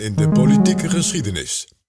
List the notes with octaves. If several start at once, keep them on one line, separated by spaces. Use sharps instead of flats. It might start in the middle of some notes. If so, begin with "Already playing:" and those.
D#3
G#3
G#3
F#3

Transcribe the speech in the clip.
in de politieke geschiedenis.